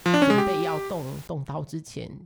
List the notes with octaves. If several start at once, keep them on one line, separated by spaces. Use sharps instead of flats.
F3
D4
C#4
G#3
G4